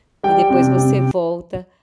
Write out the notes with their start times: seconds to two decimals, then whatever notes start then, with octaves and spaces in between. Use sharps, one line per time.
0.23 G3 G5
0.50 C3
0.77 C3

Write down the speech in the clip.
e depois você volta